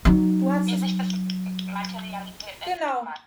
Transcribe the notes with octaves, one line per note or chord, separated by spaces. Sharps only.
F#3 D#4